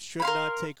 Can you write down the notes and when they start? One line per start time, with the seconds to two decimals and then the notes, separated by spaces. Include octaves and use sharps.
0.20 B5
0.22 F5
0.25 C6
0.27 A#4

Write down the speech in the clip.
should not take